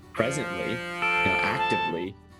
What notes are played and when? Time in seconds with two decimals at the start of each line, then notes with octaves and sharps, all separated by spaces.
0.17 F3
1.02 A4 D7
1.58 A5